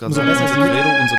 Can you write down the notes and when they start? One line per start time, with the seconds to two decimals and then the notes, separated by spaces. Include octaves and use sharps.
0.16 C#4
0.75 G#5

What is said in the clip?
gerade sagen, unser Credo, unser